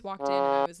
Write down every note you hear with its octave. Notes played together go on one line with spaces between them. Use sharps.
C#3